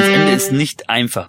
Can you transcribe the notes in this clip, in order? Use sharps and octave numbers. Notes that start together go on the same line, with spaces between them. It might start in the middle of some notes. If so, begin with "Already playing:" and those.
Already playing: G3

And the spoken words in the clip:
Das Ende ist nicht einfach.